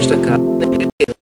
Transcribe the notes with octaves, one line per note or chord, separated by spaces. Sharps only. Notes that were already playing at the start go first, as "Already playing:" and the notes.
Already playing: C3 F3 A3 C4
F3
C3
A3
C4